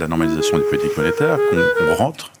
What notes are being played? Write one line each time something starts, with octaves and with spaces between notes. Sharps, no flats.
E4
G#4
A#4
A#4
G#4
B4
A#4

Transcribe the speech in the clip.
la normalisation des politiques monétaires, qu'on rentre